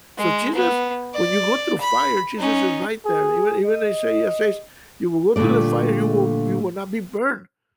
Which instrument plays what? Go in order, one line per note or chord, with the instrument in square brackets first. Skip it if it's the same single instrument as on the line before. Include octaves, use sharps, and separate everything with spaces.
[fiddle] G#3
B3
D5
B5
C#4 D#4
[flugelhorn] G#4
D#5
[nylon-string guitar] A#2 D3 G3 A3 D5